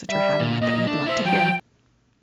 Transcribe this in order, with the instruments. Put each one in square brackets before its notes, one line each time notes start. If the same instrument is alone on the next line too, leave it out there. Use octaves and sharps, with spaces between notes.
[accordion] G3 [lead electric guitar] E5
[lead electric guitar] A#2
[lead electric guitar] A#2 [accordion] D#5
[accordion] A3 [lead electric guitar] D4
[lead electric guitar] E4 C5 [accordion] E5
[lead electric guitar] F3 F#3 [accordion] G5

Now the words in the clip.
that you're having with it. We'd love to hear.